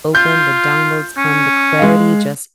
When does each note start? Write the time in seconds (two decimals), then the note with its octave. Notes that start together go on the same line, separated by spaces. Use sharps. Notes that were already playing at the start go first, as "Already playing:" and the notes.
0.15 F4 G6
1.17 C#4
1.79 G#3 F5